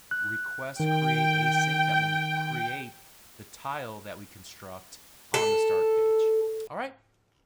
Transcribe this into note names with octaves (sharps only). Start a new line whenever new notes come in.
F#6
D#3 G5
A4